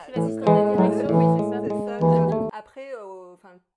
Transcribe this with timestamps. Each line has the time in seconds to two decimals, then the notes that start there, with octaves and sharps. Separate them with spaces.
0.16 A2 E3
0.47 E3 G#3
0.78 A2 F#3
1.08 A2 E3
1.39 G#3
1.70 G#3
2.01 D#2 E3
2.32 A3